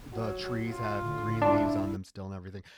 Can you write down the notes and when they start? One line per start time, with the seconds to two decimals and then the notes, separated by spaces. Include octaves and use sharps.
0.14 F#3
0.69 F4
1.01 A2 D3
1.42 D4 E4